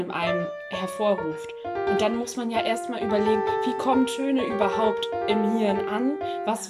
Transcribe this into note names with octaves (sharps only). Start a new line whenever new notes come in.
E5
D5
C#5
A#4
F4
G4
G4
G4
F4
G4
A4
G4
A4
G4
A4
A#4
C#5
G4
A#4
A4
A#4
F4
G4
A4
A4
G4
F4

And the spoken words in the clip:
in einem hervorruft. Und dann muss man ja erstmal überlegen, wie kommen Töne überhaupt im Hirn an? Was